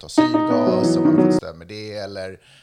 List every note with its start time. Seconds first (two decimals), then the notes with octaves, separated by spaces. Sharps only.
0.18 D#4
0.34 D#4
0.50 B3
0.67 F#3
0.83 E3
1.05 D#3
1.18 F#3